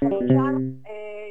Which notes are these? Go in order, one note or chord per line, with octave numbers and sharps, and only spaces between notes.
C#3
G3
B2
C3